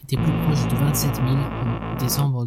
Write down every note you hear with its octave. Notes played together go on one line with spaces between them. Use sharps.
A1 A#2 E3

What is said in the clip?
était plus proche de 27 000 en décembre